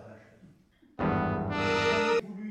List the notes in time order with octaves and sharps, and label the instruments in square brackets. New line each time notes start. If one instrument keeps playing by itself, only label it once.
[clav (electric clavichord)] G#1 E2 G2 [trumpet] B3
[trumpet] D4 [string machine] A#4 D#6 E6